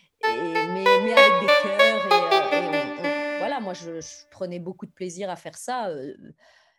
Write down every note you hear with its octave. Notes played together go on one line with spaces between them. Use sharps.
A4
A4
B4
C#5
D5
C#5
G#4
G4
D4
D4
D4